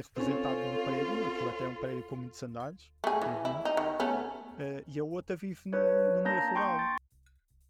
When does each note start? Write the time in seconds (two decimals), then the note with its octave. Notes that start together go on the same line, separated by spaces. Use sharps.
0.16 C4 C#4 F4 A4
3.04 A3 G#4
3.22 E3
3.45 E4
3.65 D#4
3.77 D#3
4.00 A3 B3 C#4
5.73 D4 B4 C#5
6.25 A#3 D4 A5 A#5 G6 A#6
6.55 G5 C6 C#6 G6
6.79 A6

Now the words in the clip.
representado num prédio, aquilo até é um prédio com muitos andares, Uhum. ah, e a outra vive no, no meio rural.